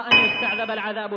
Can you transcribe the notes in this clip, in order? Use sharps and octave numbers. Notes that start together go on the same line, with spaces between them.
D#7 F#7